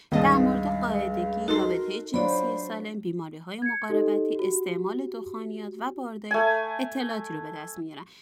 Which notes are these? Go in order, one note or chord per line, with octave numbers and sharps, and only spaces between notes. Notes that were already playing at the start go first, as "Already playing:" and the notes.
C#2 G2 D#3 D#5 F5 A5
D#4 F#4 A4 A#4 C6
F#3 D4 F4 C5 D5 B5
G#6 C#7
D#4 G4 A4 D#5
F#4 G4
A3 G#5